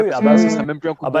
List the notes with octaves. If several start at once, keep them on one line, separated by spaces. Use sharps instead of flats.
A3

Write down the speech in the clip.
Ah oui, parce ah bah que là, ça serait même plus un coup Ah bah